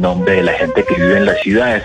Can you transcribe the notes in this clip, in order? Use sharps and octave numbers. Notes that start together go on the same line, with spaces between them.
B4
C#5
C5
B4
C5
C#5
D#5